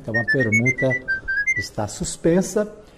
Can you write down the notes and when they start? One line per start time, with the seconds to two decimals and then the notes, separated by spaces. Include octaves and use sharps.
0.14 A#6
0.28 A6
0.40 A#6
0.52 C#7
0.65 C7
0.78 B6
0.90 B6
1.08 G6
1.28 G6
1.36 G#6
1.46 C7
1.56 B6